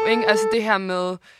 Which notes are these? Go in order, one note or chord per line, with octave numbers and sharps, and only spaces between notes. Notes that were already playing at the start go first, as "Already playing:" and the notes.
Already playing: A4